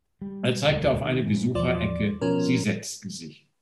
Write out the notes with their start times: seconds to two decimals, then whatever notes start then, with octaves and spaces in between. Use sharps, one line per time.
0.22 G3
0.67 E1 D2
1.05 D#3
1.24 A2 C3 E3
1.55 E2 F3 D5
2.21 B2 F3 C#4 A#4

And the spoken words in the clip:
Er zeigte auf eine Besucherecke. Sie setzten sich.